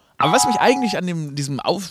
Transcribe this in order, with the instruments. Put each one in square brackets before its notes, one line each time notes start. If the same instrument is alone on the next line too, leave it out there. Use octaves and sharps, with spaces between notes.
[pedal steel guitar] F#5 G#5 B5 D#6 E6